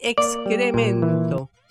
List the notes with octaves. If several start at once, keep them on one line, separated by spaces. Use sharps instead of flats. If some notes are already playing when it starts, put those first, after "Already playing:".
A#3 D5
G3
A#2
E3